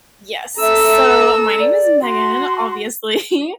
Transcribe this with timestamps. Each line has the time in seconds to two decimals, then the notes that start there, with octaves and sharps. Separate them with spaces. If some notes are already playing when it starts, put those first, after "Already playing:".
0.59 A4 E5 A#5 E6
1.59 D5
2.02 F#4 C6